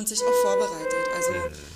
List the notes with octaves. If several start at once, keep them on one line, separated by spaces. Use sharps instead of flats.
B4
C5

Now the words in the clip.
und sich auch vorbereitet. Also mhm.